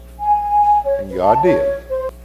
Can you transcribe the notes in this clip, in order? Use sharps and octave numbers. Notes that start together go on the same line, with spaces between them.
G#5
C#5
B4
A5
C#5
C5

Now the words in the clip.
And God did.